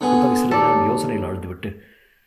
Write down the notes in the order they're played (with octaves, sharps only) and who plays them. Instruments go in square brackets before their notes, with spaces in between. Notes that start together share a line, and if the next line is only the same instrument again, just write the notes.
[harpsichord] D3 B3 G#4
[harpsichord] D#2 [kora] A4 D5